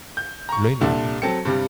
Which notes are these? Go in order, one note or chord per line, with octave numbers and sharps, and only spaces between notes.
G6
A#5 C#6
C2 A#2 G3 D4 A4 E5
F#3 C4 A4 G5 C#7
G2 C3 G3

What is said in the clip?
launajafbriti